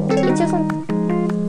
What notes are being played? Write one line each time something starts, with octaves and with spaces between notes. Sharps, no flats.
A4
C#5
F#4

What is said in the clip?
一応その